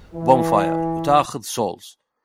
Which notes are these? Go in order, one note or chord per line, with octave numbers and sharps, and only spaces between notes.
E3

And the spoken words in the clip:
bonfire وتاخذ souls